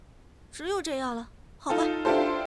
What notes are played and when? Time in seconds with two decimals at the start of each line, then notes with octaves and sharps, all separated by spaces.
1.69 D#4 F4 A4
2.05 D4 E4 F4 G4 A4 C5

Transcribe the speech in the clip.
只有这样了，跑吧。